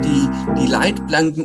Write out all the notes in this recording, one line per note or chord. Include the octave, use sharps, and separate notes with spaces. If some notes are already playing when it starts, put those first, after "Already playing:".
Already playing: C2 C3 E3 G3 A#3
C2 C3 E3 G3 A#3